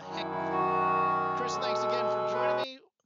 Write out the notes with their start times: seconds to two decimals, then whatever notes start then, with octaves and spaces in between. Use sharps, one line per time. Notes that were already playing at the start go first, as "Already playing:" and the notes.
Already playing: F#2 D#3 F#3
0.11 E4
0.31 E4
0.51 F#4
1.52 B2 G#3 A4
2.34 B4